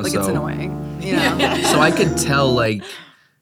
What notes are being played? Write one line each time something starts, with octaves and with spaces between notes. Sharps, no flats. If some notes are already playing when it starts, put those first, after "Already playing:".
Already playing: D2 C#3 F3 D4
D2 D3 F3
E2 C#3 F#3 D#4
F4
E4
D#4
E4
D#2 C#3 E3 F4
E4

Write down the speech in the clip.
like so it's annoying. You know, so I could tell like